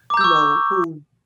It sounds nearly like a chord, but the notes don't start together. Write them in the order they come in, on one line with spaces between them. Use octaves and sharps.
D6 A#5 G6 E6 C#6